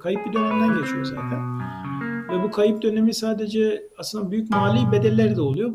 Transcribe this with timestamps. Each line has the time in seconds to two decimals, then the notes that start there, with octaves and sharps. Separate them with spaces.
0.15 G#4
0.36 C#5
0.51 B4
0.68 E3
0.83 C4
1.17 B2
1.60 F#2
1.85 C#3
2.01 A#3
2.29 E4
4.52 G#2 B2 F3 G#5 F6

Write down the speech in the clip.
Kayıp bir dönemden geçiyor zaten. Ve bu kayıp dönemi sadece aslında büyük mali bedelleri de oluyor.